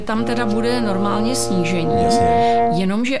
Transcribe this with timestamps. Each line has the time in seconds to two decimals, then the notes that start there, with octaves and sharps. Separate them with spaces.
0.16 A#2
1.84 A#3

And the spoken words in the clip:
tam teda bude normálně snížení, Jasně. jenomže